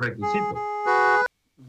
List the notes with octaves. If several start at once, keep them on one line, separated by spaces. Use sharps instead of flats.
G#4
G#4
F#4 B4